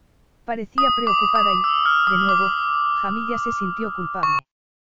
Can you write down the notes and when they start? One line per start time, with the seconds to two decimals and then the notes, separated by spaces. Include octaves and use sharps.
0.78 D#6
1.07 D6
1.35 D#6
1.64 E6
1.86 F6
2.07 D#6
2.29 D6
4.23 C#6